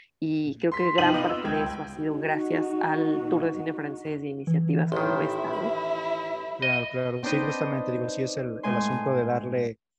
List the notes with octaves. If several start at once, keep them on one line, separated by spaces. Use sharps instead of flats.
C6 B6
C3 D#4 G5 D#7 F#7
B3 F4 B4 D#5
E6
C#2 G5 G#6
D#4 F#4
E3
A1 D#3 E4 C6
B5
D#5
C4 D4 D#4 B4 C5 D#5
A2 G#3 G#5 C6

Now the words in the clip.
y creo que gran parte de eso ha sido gracias al Tour de Claro. Cine Francés y iniciativas como esta, ¿no? Claro, claro. Sí, justamente, digo, sí es el, el asunto de darle